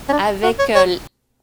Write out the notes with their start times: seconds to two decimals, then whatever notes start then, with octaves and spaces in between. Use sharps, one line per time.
0.09 C#4
0.13 D4
0.43 F#4
0.59 C#5
0.75 C#5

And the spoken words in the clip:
avec euh,